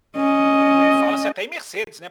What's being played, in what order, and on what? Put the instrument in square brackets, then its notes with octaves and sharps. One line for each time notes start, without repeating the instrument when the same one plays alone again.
[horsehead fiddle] C#4 D#5